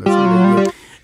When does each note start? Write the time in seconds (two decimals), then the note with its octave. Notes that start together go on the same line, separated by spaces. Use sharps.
0.05 G3 F4
0.26 F#3
0.44 G3
0.57 G3